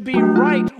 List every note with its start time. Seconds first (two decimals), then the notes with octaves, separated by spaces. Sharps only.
0.14 F#3 A3 D4 F#4
0.36 F4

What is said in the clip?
be right